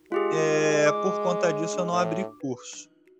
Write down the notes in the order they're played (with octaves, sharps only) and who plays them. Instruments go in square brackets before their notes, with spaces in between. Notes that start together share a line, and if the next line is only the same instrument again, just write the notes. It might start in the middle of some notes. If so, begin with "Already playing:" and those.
[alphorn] G#3 [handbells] F4 G4 G#4
[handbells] D6
[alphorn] A2